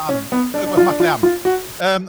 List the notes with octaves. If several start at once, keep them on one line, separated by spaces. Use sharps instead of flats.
C#4
B3
D4
D4
F4
D4
F4
F4
F#4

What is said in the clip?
Ahnung. Irgendwas macht Lärm. Ähm,